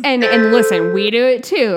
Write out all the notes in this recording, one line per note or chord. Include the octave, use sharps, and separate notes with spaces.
A4 C5 A6 B6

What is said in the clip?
And and listen, we do it too.